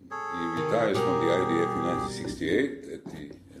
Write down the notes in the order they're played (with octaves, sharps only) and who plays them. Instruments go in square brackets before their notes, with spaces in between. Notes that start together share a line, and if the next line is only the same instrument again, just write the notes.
[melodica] G#4 A4 C#5
[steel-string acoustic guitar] C3 D#3
[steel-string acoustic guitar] B2 G3 A#4 [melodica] G4 G#4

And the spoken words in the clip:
He retires from the IDF in 1968 the,